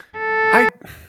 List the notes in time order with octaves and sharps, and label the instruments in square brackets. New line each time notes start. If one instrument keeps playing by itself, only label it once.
[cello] A4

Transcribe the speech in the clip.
I